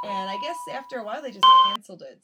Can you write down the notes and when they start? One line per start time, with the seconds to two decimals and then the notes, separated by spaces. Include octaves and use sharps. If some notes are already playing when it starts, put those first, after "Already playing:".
Already playing: B5
1.43 C6